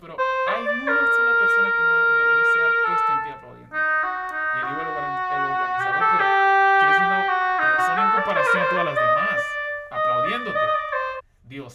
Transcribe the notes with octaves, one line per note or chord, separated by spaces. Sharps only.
C5
D5
D5
A#4
A#4
A4
D#4
F#4
D#4
F#4
G4
G4
A4
G4
G4
F#4
D#4
F#4
A4
D5
C5
A#4
D5
C5
D5
D#5
D5
D5
D#5
D5
D#5
D#5
D5
C5